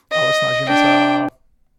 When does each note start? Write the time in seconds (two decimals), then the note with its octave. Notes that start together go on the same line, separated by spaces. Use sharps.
0.12 D#5
0.68 D4 G5